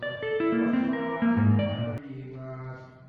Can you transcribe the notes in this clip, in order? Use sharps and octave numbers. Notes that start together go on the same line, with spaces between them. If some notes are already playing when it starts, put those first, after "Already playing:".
D5
A4
E4
A#3
C4
A#4
A#3
G#2
D5
A#2